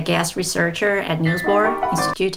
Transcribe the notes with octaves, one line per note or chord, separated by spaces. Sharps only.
A6 B6 C7
D#4 F#4
G4 A#4 G5 C#6
E5 F#5 B5
G#1 C5 C6 D6 A6